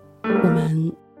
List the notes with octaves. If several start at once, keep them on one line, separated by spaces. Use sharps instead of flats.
A3
G3
A#3